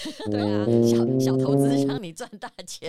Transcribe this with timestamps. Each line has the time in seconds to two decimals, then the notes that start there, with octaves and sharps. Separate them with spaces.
0.26 G#2
0.66 A#2
1.07 C3
1.48 C#3